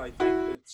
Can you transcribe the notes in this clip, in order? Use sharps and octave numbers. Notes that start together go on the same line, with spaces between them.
E4 F#4